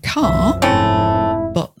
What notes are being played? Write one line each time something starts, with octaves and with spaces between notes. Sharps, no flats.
C2 F#2 F3 E5
F1 G#2 A3 C4 C#4 E4